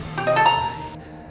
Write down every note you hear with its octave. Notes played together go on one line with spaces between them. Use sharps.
G4
D#5
A4
A#5